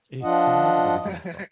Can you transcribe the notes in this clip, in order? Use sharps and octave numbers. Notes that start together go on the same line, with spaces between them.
F3 D4 F4 D#5 F#5